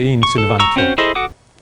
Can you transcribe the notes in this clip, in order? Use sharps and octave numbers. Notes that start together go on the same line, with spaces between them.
C#6
A4
A#5 C#6 E6
C4 C#4 F#4 C5
E4 G#4 A4 C5 D#5
F#4 A4 F#5 D6 D#6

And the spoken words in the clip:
en til vantro.